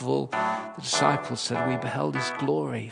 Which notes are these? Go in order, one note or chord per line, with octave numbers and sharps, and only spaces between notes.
A2 F#3 D4
E2 D3 F#3 D4
E2 E3 D4
B2 B3 E4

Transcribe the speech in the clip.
of all the disciples, said, We beheld his glory